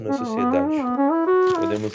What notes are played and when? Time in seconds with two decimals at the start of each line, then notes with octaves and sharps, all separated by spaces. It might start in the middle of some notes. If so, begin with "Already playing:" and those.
0.09 C#4
0.18 B3
0.29 A3
0.38 B3
0.53 C#4
0.67 D#4
0.82 B3
0.97 C#4
1.12 E4
1.27 F#4
1.56 E4